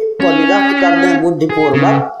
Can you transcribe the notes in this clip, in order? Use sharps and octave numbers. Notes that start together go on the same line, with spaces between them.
C#4
G#4
C#3